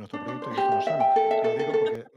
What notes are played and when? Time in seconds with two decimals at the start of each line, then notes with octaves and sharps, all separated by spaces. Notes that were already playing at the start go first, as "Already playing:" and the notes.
0.13 D4
0.28 D4
0.42 C5
0.57 G4
0.72 E5
0.87 E5
1.00 G5
1.16 A4
1.31 E5
1.44 A4
1.59 A4
1.73 A4